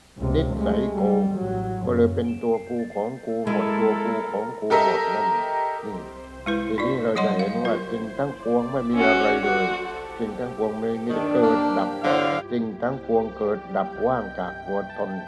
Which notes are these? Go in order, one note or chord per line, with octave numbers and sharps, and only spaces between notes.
C#2 C3
G#3 A3
G3
A1 F#3
F#2 C#3
G#3 E4 A4 A#4
G4 A4 A#4 D#5 E5
G#3 E4 B4
D#4 F4 D5
F#3 G3 C#5 D#5 F#5 C6
F5
F4 A#4
C#4 F#4
F#4
D#3 D4
A#3
D3 F#3 E4 C5 F5 F#5